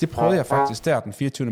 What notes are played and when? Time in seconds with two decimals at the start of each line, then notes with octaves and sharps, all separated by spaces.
0.17 A#2
0.50 C#3